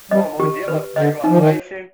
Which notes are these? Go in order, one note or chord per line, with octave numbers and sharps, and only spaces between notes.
G3 D#5
D#3 G4
D#3 B4
D3 D#5
D#4
F3
D#3